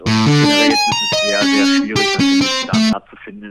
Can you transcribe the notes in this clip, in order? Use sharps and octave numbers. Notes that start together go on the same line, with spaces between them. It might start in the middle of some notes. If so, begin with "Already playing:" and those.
A2
D3
D4
G#5
A#5
D#5
C#4
G4
C#4
C4
A3